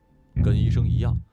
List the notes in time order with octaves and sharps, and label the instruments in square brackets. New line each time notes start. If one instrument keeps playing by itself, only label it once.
[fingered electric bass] B1 E2 A#2